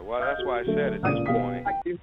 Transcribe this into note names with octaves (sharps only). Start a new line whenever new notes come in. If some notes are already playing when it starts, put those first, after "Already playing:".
D#5 F5 D#6 F6 G6
F#4 G4
D3 F#3 A3
C#2 A#2 D3 D5 D#6 D#7
B2 G4 F5 G5 D#6 B6
G5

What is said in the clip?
Well, that's why I said at this point. I